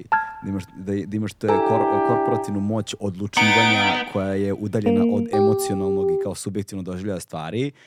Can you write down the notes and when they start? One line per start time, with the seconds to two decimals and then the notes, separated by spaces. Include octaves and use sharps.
0.12 A5 F6 G#6
1.48 D4 E4 G4 A4 G#5 A#5
3.37 B3 D#4 G5 A#5 C#7 D7
4.86 A#3
5.33 G4